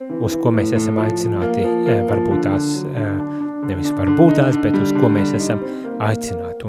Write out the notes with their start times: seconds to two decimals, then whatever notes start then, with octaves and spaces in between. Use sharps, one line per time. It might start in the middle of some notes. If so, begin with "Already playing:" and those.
Already playing: C4
0.10 E3
0.31 E3
0.54 A2
0.76 A2
0.97 F3
1.20 F3
1.42 A#3
1.64 F3
1.86 A#3
2.08 F3
2.31 D3
2.52 D3
2.74 F#3
2.96 D3
3.19 D4
3.41 D4
3.63 D3
3.85 D4
4.07 D3
4.28 D#4
4.51 D3
4.74 G3
4.95 D3
5.17 G3
5.39 D#4
5.62 C4
5.84 A#3
6.06 A#3
6.28 A#3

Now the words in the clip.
uz ko mēs esam aicināti, uh, varbūt tās, uh, nevis varbūt tās, bet uz ko mēs esam aicināti,